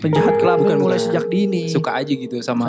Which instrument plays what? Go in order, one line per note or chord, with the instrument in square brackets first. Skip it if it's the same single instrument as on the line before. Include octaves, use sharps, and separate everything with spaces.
[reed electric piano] G#4 A#4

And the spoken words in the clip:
Penjahat kelamin Bukan, mulai bukan. sejak dini. suka aja gitu sama,